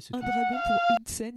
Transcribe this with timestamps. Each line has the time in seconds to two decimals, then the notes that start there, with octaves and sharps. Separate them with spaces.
0.22 F#5
0.56 F5